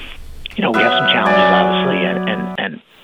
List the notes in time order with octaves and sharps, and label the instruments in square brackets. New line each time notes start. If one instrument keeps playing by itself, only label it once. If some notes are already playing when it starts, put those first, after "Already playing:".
[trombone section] F#3 [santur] B3 B4 E5
[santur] D5 G#5